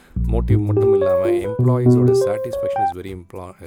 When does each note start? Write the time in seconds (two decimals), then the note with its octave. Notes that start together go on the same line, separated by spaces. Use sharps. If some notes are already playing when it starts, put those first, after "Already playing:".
0.16 A#1
0.50 G#2
0.77 G4
1.02 C#5
1.25 F4
1.44 B4
1.59 B2
1.86 B2
2.08 G4
2.21 C5
2.53 C#5
2.76 G5